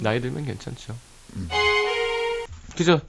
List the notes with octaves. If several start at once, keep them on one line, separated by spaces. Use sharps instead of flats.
G#4 F#5 C6
A#4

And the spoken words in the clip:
나이 들면 괜찮죠. 음. 그죠?